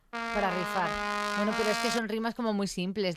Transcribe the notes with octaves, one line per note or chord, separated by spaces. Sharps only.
A#3
G#3
G#3
A#3